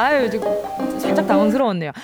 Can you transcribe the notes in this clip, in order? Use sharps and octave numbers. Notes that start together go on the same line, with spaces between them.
A3 B4
G#4 D#5
G5
C4 D#4
E3 F#3 G3 C4 F4
D4 A5